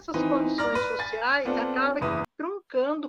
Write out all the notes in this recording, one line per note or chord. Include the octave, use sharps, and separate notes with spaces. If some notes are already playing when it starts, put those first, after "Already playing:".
E3 C4 D#4 B4
D5 A#5 F6 A#6
B4
G#5 A6
B3 C4 D4 F4 A4
F#1 E2 E4 B4 D#6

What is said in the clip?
essas condições sociais acabam truncando